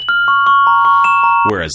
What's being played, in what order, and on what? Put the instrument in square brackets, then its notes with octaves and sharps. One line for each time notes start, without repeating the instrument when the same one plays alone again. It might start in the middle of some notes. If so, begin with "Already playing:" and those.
Already playing: [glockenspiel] F#7
F6
C#6
C#6
A#5
C#6
C#6 E7
A#5